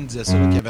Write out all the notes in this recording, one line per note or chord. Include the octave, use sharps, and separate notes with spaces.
F#2